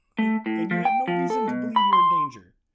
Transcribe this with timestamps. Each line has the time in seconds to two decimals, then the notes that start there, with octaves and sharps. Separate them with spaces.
0.19 A3
0.46 A2
0.71 F3
0.85 G5
1.08 F3
1.30 A4
1.48 B2
1.76 B5
1.93 C6